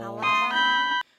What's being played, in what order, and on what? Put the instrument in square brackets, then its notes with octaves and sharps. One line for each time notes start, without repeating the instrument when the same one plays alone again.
[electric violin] C6 D#6
B5 G6